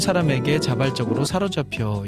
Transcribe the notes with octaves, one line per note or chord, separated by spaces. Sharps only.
G3 A#3 D4
B2 E3 F#3 A4
D#3 F3 F#3 A3 E4 A#4
G4 B4
A#3 C4 D#4 E4 A4 A#4